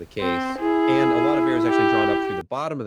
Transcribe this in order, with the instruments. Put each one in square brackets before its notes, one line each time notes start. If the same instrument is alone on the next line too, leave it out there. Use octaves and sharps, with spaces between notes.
[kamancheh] C4
[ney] E4 [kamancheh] G#4
[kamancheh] G4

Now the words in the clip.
the case, and a lot of air is actually drawn up through the bottom of